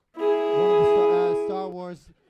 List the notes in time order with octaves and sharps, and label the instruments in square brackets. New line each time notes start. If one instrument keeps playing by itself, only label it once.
[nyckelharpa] E4 G#4